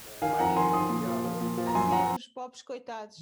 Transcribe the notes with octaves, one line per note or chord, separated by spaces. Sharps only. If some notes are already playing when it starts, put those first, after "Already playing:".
D#3 F5 G#5
F2 F#5 A#5
D#3 G#5 C6
F3 C6 D#6
A#2
F3
F3
A#2
F3
A#5
F#2 G#5 C6
F3 F#5 A#5